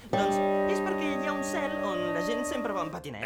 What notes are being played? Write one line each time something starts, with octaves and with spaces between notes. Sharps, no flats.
G3 D4 C#5 D#5